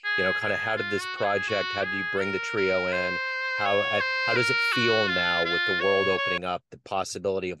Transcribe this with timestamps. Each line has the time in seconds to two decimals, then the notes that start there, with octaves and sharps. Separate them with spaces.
0.04 G#4
0.40 G#4
0.76 F4
1.01 F#4
1.16 F#4
1.24 G#4
1.48 F#4
1.85 G#4
2.20 A#4
2.57 A#4
2.93 C5
3.65 C#5
4.00 C5
4.36 A#4
4.73 F#4
5.09 F4
5.45 F4
5.81 C#5
6.17 C#5